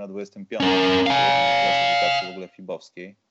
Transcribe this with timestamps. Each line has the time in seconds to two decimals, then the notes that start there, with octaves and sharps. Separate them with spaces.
0.60 C#4 A#4
1.07 F5 G#5